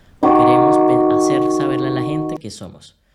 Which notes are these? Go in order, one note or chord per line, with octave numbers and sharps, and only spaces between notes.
D#3 F#4 D6